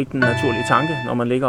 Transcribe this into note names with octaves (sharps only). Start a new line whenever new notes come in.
G2 B2 E4 A5 F#6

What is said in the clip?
ikke den naturlige tanke, når man ligger